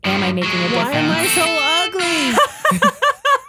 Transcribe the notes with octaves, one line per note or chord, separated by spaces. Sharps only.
G2 F3
F#3 G#3
A#2
C4 A4
A4
E4 F4